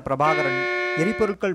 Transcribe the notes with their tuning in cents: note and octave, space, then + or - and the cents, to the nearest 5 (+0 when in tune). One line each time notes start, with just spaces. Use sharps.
F#4 -45 D5 +0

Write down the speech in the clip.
பிரபாகரன் எரிபொருட்கள்